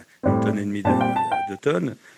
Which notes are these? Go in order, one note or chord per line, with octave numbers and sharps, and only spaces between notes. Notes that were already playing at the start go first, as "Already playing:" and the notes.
A2 G3 C4
A#2 G3 C4 A5
G5
A5
G5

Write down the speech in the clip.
une tonne et demie de, de tonnes.